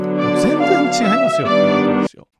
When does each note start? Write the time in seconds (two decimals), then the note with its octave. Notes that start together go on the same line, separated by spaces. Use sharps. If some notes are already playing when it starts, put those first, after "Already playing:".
Already playing: D3 F#3 B3 D4
0.19 D5
0.60 F5
1.03 E5
1.44 D#3 G3 B3 D4 D5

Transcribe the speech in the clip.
もう全然違いますよっていうことですよ。